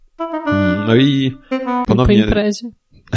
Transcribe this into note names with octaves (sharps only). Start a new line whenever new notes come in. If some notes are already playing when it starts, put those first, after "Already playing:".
E4
D#4
D4
C4
B3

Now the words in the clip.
Mm, No i Po ponownie, imprezie.